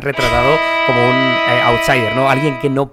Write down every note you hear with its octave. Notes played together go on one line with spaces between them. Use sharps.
E4 D#5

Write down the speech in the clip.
retratado como un outsider, ¿no? Alguien que no